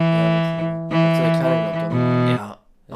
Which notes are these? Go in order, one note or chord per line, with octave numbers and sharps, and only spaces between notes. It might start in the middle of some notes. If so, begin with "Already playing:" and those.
Already playing: E3
E3
E3
B2